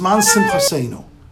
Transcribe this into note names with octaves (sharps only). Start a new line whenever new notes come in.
G#5
A#4 A5
A4 A5
C#5 G5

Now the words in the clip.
man simchasenu.